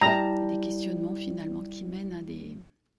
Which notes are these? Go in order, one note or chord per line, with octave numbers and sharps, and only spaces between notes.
G3 E4 A5 A#5